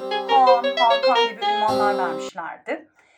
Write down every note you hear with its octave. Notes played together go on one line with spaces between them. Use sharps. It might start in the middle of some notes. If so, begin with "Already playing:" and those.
Already playing: G3 C4 G4
G#4
A#4
C5
C#5
E5
C#5
C5
A#4
G#4
G3 C4 G4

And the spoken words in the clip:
Han, Hakan gibi ünvanlar vermişlerdi.